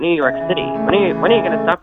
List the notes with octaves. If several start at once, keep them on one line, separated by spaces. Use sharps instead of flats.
C#3 E5
E3
C#3
A3
C#3
E3
C#3 E5
A3